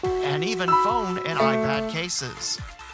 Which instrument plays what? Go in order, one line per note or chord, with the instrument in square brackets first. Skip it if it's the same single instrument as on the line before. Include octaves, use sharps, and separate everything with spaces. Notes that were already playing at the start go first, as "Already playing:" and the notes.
[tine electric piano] F#4
[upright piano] B5 E6
A3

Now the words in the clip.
and even phone and iPad cases.